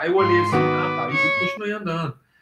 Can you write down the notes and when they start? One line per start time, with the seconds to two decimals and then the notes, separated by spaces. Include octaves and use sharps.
0.18 G#2 F4 C6
0.52 D#3 B3 F#4 B4 D6
1.11 C#5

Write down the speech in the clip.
Aí eu olhei assim, ah tá, e, e continuei andando.